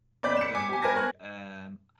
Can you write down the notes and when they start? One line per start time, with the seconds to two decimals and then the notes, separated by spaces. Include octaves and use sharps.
0.23 F#1 D5 G6 B6
0.37 C#7 E7
0.55 G#5 D6 B6
0.69 G4 G#5
0.82 A#4 B4 G#5 A5 G#6 A#6
0.95 C5 G#5 C#6 F6 F#6